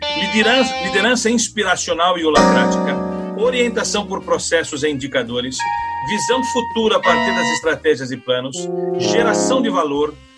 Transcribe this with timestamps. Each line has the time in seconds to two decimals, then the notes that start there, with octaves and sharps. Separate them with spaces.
0.03 D4
0.43 C4
2.35 F#3 G#3 A#3 C4 D4 D#4
5.60 G#5 A#5 D7
7.03 A#3 B4 E5 A#5 B5 C#6
8.56 F3 F#4
9.03 G#2
9.39 C#4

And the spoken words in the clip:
liderança, liderança inspiracional e holacrática, orientação por processos e indicadores, visão futura a partir das estratégias e planos, geração de valor,